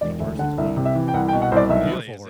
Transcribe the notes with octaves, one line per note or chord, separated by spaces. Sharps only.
E1 D5
D2 E5
D3 F#5
C2 E5
C3
E5
E3
G5
C2 F#5
G5
B2
F#5
C2 C5 D5
B1 E5